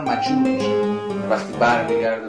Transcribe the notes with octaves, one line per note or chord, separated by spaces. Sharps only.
G5
C4
C5
G#3
G#3
G3
D2
E3
A#4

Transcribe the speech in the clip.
مچور میشه. وقتی برمیگرده